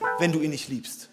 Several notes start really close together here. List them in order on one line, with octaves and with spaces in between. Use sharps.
A4 B4 G5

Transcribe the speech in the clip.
wenn du ihn nicht liebst.